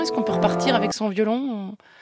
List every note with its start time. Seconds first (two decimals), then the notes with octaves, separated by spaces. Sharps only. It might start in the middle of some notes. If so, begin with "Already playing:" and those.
Already playing: A3 B3 E4
0.28 F3 G4
0.41 D4
0.53 F4
0.65 G4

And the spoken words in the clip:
Est-ce qu'on peut repartir avec son violon?